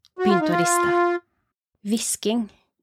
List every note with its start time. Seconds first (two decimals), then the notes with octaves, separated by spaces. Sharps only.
0.19 F#4
0.29 F4
0.41 D#4
0.52 F4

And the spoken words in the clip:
begynte å riste. Hvisking,